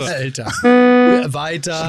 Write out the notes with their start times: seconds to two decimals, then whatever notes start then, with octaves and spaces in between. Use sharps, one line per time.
0.64 B3